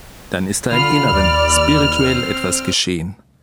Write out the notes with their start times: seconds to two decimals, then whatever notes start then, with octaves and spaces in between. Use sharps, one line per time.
0.72 D3 F4 B5 F6
1.12 D#2 D5
2.00 C4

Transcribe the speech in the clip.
dann ist da im Inneren spirituell etwas geschehen.